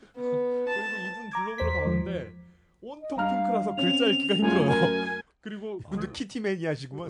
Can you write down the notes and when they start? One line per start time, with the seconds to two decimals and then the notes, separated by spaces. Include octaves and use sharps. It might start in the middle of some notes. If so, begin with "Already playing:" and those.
0.16 B3
0.69 A5
1.32 A#5 D6 G#6
1.58 E2 C5 B6
1.85 G#2 F3
3.02 D#5
3.17 G2 F5 A#5 F6
3.77 C4 C#4 F7
4.42 F#2 A3 F4 G#5
4.67 A#4 G#5